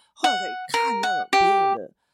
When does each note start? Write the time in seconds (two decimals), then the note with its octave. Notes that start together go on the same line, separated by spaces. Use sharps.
0.24 F#5
0.74 A#4
1.03 F#5
1.33 G4